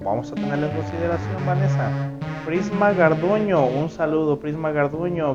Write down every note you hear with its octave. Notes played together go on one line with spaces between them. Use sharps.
G#3
F#3
G#2
F#2
F#2
G#2
C#3
C#3
D#3
G#3
F#3
F3
D#3
D#3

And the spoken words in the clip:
Vamos a tenerlo en consideración, Vanessa. Prisma Garduño, un saludo, Prisma Garduño.